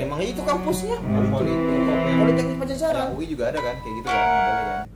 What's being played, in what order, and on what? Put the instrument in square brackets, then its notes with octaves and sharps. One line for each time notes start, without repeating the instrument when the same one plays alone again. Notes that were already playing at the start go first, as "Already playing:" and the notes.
[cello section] F#3
G#2 C3
E3 C4
[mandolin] B5
[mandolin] C#4 E4 A#4 [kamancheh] F#5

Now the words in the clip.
Emang itu kampusnya? yang Oh, itu. poli, Iya, apa, yang Politeknik Pajajaran. Yang UI juga ada kan, kayak gitu kan, modelnya kan.